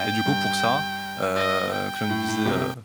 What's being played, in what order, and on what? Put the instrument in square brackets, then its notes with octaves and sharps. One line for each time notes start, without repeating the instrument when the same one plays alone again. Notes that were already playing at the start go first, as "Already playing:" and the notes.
Already playing: [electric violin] G5
[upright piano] G2
[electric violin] D#5
G5
[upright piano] A2
A2
C2 C3